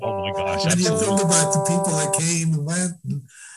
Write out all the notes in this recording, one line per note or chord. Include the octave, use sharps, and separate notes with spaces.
G3
G3
A3
G3
G3
G3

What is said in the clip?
Oh my gosh! when you think about the people that came and went and